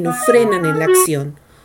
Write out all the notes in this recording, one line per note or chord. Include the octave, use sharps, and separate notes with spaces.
B3
D#5
C#3
F#4
C#4
A4
F#4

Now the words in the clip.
nos frenan en la acción.